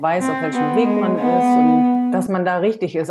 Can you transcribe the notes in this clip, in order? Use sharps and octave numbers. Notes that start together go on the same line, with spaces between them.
C4
B3
G#3
B3